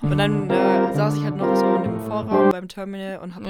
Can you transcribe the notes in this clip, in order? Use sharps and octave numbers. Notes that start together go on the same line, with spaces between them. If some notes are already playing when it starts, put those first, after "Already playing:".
D3
G3 C4 F4 A#4
D3
G3 C4 F4 A#4
A2
G3 D4 G4 C5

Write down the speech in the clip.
Und dann äh, saß ich halt noch so in dem Vorraum beim Terminal und habe